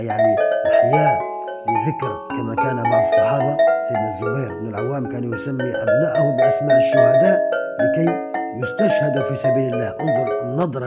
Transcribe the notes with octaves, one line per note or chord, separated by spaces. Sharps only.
E4 F#5
E5
F#5
A4 C#5 D#5
C#5
E4 D#5
E5
F#5
A4 C#5 G#5
G#5
F#4
C#5
G#5
E4 A5
G#4 C#5 C#6
C#4 B5
G#4 B4 A5
E4 G#5
E5
F#5
A4 E5
C#5
B5
E4 F#5
E5
B4 F#5
D#4 F#5
G#4 B4
E4
G#4 C#5
C#4
E4 B4
E4 C#5
C#5
B4 D#5
E4 E5
E5
G#4 C#5 F#5
C#4 E5
D#5
E4 G#4 E5
E5
E4 D#5
B4 C#5
C#4 D#5
E4 A4 C#5 F#5
E4 F#5
B4
E5
D#4 D#5
G#4 C#5
F#4 E5
A4 C#5
E4 F#5
E5
F#5
G#4 C#5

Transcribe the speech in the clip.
يعني إحياء لذكر. كما كان بعض الصحابة سيدنا الزبير بن العوام كان يسمي أبنائه بأسماء الشهداء لكي يستشهدوا في سبيل الله. انظر النظرة